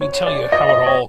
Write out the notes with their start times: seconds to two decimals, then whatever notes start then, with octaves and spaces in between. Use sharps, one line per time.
0.01 C#5
0.26 D5
0.52 D#5
0.69 D#5
0.86 C#5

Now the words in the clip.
me tell you how it all